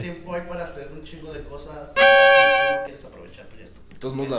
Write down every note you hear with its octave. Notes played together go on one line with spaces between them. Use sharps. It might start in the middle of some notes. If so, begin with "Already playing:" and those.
C#5 G5